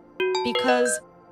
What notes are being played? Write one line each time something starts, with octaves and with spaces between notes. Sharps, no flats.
F#4
A5
B4
D#5
G6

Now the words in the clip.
Because